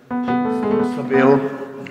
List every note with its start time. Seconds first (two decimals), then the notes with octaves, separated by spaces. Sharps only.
0.11 B3
0.28 B3
0.45 A3
0.63 G#3
0.71 A3
0.79 B3
1.14 B3